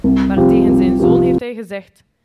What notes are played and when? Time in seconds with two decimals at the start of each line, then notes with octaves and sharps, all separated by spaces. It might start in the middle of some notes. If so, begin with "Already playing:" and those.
0.04 C2
0.36 C3 F3 C4 G4
0.68 C2
1.00 C3 F3 C4 G4